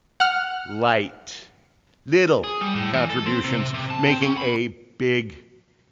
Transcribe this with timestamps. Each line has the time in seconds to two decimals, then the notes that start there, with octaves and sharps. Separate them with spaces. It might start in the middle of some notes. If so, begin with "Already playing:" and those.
0.20 F#5 F6
2.44 G#4
2.61 G3
2.75 A2
2.94 E3
3.10 A4
3.26 C4
3.44 C3
3.74 C3
3.90 A5
4.06 C4
4.21 C#4
4.37 B5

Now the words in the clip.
light, little contributions making a big